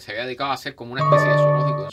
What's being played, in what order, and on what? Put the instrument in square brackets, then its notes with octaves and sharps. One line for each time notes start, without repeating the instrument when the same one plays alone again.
[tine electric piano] D3 D#5 C#6
[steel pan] D5